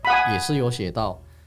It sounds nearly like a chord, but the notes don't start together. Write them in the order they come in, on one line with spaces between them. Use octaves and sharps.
B5 F#5 D#6 G#5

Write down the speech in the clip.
也是有写到，